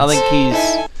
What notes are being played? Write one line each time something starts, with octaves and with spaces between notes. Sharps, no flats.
A4 C5
D#4 E4 A4 G#5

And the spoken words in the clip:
I think he's